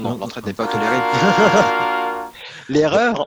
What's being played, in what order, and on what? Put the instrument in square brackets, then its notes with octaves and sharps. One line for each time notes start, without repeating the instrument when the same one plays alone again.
[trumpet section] A#3 D4 F4 F#4 A#4 F5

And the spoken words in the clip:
non, l'entraide n'est pas tolérée. L'erreur,